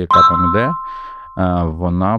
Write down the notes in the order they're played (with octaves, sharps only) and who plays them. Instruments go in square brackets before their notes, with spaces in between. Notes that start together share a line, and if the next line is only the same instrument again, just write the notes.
[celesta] C6 E6